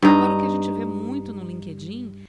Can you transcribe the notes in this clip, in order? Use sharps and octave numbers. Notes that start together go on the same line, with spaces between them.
G2 D#4